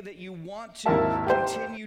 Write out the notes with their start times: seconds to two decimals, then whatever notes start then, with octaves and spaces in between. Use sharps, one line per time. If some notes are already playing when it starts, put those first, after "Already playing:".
0.86 G#1 D#2 E4 A#4 E5 A5
1.27 G4 C5